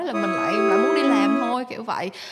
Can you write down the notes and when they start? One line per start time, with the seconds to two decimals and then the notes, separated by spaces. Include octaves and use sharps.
0.13 E4 C#5 D#6
0.54 G4
1.02 C#4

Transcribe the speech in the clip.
Là mình lại lại muốn đi làm thôi, kiểu vậy.